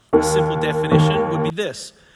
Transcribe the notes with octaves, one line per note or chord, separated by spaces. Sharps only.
D#2 D#3 A#3
D#2 D#3 A#3